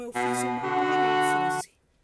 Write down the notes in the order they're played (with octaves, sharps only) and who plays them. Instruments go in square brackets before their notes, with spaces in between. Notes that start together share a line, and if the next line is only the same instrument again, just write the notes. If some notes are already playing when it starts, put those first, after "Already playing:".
[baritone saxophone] B2
[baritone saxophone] D3 [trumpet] F#4